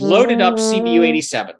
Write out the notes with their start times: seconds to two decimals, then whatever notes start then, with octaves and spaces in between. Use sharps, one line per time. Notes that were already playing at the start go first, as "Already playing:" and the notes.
Already playing: G3
0.23 A#3
0.52 A3
0.82 A#3